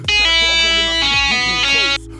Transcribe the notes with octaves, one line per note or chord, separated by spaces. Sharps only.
G#4
E4
C#4
B3
C#4